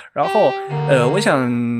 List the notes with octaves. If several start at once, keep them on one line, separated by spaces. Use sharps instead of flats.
G4
D3 A#3